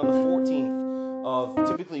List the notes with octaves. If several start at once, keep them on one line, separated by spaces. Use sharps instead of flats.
C4
D#4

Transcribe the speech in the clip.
on the 14th of typically